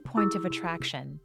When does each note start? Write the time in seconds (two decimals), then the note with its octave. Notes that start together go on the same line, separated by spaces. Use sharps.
0.17 E4 G4 G#4 E6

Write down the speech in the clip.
point of attraction